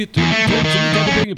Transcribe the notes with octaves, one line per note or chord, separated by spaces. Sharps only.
E2
A3
D#2 D#3
D#3
D#3 D#5
F2 C#4